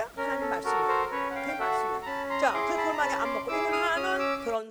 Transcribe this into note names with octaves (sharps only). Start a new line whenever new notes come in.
C#4 A#4
A4
F#4 A4 A#4
A#4 C5
C#4 B4 C#5
F#5
F5 G5
G5
F#4 A4 E5 F#5
A#5
C#4 A5 B5
A#5 C6
D#6
E4 G#4 C6 D6
A5 B5
A#5
C#4 A5 B5
C6 D6
E4 G#4 D6 E6
D#6 F6
C#4 D#6 F6
D6 E6
D6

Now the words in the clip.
하나님 말씀이에요. 그게 말씀이에요. 자, 그래서 그걸 많이 안 먹고 있는 한은 그런